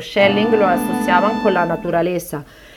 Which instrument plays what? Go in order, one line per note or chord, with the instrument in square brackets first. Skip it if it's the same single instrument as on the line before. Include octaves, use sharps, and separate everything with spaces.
[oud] G#2 C3 F4 [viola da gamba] A3 D4 [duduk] B3 [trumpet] A5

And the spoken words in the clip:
Schelling lo asociaban con la naturaleza.